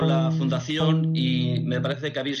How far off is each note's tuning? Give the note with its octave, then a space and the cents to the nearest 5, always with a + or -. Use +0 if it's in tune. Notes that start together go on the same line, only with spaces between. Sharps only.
E3 -45
E3 -45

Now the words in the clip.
la fundación y me parece que habéis